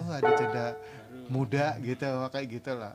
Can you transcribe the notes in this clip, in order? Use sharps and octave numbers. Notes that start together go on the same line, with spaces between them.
A4 F#5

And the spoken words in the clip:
oh ada janda muda gitu kayak gitu lah.